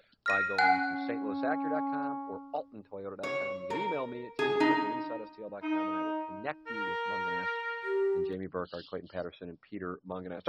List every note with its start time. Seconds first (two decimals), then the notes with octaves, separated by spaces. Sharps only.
0.26 F6 A#6 D#7
0.58 C#4 F#5 G#5 F#6
3.23 C#5
3.70 A#4
4.39 G#4
4.60 D#4
5.62 D#4
6.67 A#4
7.84 G4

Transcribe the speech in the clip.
by going to stlouisacura.com or altontoyota.com. You can email me at tmcckernan at insidestl.com and I will connect you with Mungenast and Jamie Burkhardt, Clayton Patterson, and Peter Mungenast.